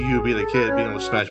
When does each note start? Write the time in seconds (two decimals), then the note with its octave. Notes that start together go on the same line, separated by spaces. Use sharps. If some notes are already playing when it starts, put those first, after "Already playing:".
Already playing: A1 G#2 G#4
0.29 G#4
0.38 A4
0.51 B4
0.66 C#4 C#5
0.95 F#4 F#5